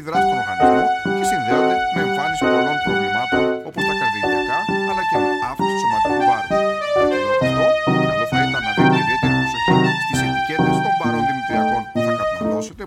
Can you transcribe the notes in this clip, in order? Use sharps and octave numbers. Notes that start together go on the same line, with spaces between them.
G3 F#5
C4 F#4 A4 D#5
G3
C4 F#4 A4 D#5
G3
C4 F#4 A4 D#5
G3
C4 F#4 A4 D#5
G3 A5
D4 F#4
G3
D4 F#4
G3 A#5
A5
D4 F#4
G5
G3 D#5
D5
D4 F#4
C5
C2 D#5
C3 D#3 F#3
C2 F#5
G5
C3 D#3 F#3
A5
C2 A5
A#5
C3 D#3 F#3
A5
C2 G5
C3 D#3 F#3
A#2
A3 D#4
A#2 D#5
A3 D#4